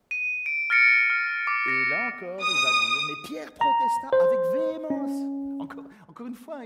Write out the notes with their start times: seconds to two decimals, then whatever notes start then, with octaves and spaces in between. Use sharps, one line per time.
0.11 D#7
0.46 D7
0.70 F6 A6 A#6 C#7 D7
1.10 F6
1.47 D6
1.68 A#6 C#7
2.43 D#6
3.61 A#5
4.13 C5
4.90 C#4